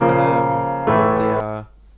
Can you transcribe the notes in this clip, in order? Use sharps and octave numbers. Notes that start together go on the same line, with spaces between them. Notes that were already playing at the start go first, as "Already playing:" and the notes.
Already playing: C#3 F3 A#3
A2 E3 A3